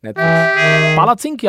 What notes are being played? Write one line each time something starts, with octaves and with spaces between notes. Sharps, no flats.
E3 G4 E5
D#3 G#4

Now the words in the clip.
Netflix. Palacinky